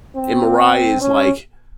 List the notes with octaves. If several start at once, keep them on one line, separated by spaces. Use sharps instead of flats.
C4
C#4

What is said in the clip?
and Mirai is like